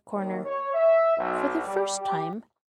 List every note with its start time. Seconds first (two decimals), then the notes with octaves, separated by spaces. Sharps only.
0.14 D#2
0.45 C#5
0.74 E5
1.17 B1
1.65 G3
2.01 G4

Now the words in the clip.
corner. For the first time,